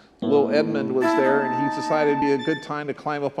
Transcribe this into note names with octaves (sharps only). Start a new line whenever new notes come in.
A2 A#3 B3
E4 A5
D#4
A6